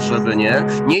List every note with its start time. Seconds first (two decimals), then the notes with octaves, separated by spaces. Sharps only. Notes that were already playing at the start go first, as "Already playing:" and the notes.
Already playing: C#2 B2 G#3
0.48 C#2 B2 G#3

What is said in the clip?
żeby nie. Nie